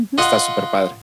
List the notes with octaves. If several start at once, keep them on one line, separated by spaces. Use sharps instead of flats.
F4 D#5 F#5